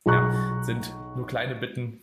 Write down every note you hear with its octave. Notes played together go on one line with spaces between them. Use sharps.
B1 G#4 A#5 C#6 F#6